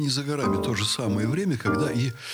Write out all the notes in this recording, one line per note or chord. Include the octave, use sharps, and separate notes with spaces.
F1 D#2 D3 G3 C6 D#6
D#2 D#3 A#3 D4
D#2 D#3 A#3 D4 D6 F6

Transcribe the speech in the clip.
не за горами то же самое время, когда и